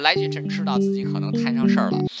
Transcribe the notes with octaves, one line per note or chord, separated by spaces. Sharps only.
D3 G4
G3
G3
D3
A#3
G3
D3 F#4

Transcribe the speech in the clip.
来俊臣知道自己可能摊上事儿了，